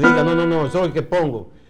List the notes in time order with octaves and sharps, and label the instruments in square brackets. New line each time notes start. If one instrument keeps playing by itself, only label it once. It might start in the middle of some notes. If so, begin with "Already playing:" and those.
[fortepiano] B3 F6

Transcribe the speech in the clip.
diga, no, no, no, eso es el que pongo.